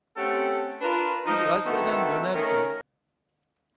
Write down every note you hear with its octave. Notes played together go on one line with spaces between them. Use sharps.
A3 C4 C#4 G4 A4 F#5
D4 F4 A#4 B4
F3 D#4
D3 D#3 A3 B3 C4 F#4
D#3 A3 C#4 A#4